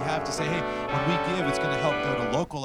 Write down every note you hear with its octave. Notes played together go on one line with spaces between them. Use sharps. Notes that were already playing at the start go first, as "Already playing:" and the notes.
Already playing: F#2 C#3 F#3 A3 D4
B2 A3 D4
D3 G3 C#4 A4
A2 F#3 A3 C#4 B4
A2 G3 B3 D4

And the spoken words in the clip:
have to say, hey, when we give, it's going to help go to local